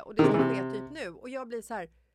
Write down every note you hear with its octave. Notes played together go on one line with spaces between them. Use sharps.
D#3
C3
G#3
E3
C3